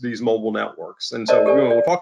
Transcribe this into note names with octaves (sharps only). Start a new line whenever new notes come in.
A#4 C5 D5 D#5 A5
G4 A4 D5 G#5
D5